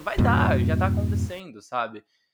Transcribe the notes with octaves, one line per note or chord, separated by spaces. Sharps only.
F2 G#2 B2